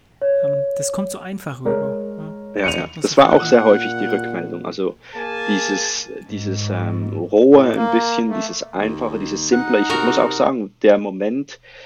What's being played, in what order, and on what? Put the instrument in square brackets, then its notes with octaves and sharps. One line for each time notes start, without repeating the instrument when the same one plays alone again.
[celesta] C#5
[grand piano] G#3 A#4 C#5
C#7 D#7 F7
[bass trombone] A#2 [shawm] F#5
[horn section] A#3 G#4 G#5 A5
[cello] G#2
[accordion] A2
A#3
A3
[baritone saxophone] D#2
[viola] D#4 [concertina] F#5
[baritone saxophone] C3 [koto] F#4 A#4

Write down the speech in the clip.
das kommt so einfach rüber. Ja, ja, ja. das war auch sehr häufig die Rückmeldung. Also dieses, dieses ähm, rohe ein bisschen, dieses einfache, dieses simple. Ich muss auch sagen, der Moment,